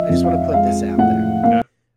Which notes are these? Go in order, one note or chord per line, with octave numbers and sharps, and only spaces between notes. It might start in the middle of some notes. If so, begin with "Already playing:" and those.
Already playing: F3 D#5 E5
F2
F5
G#3 F5
A2 F#5
A#3 F5